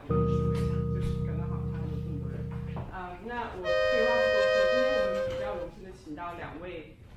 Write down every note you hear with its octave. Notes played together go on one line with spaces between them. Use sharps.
D#2 B2 D#3 F#3 A#4 D#6
C5 D#5